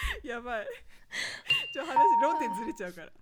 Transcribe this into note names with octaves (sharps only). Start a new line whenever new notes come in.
F7
A#5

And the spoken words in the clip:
やばい。ちょ話論点ずれちゃうから。